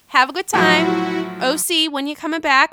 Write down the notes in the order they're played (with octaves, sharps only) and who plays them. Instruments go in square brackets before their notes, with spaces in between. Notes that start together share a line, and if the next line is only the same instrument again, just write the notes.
[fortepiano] A2 F3 F#3 [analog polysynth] E4 F#4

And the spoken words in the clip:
Have a good time. OC, when you coming back?